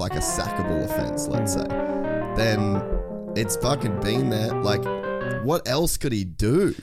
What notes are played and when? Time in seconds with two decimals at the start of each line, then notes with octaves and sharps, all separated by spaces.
0.10 D3 F#4
0.22 E4
0.28 F3 F4
0.46 G#3 F4
0.64 F3 D#4
0.81 D3
0.90 D#4
0.99 F3 D4
1.16 D3
1.34 G3 C#4
1.52 G3
1.69 G3 C#4
1.79 D4
1.87 G3 C#4
2.04 A#2 D#4
2.21 G3 F4
2.40 A#2 F#4
2.57 G3 G4
2.75 F3 A4
2.92 F3
3.10 G#3
3.27 F3
3.45 F3 A#4
3.62 A#2 A4
3.80 F3 A4
3.97 G#3 G4
4.15 G3 F#4
4.33 B2
4.50 B2 G4
4.68 G3
4.86 G3 B4
5.03 G3 C5
5.21 B2 C#5